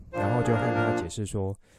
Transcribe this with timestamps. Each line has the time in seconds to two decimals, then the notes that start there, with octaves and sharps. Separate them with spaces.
0.13 A#2 F3 A#3 D4 C5
0.44 G#4
0.52 A#4
0.61 G#4
0.75 A#4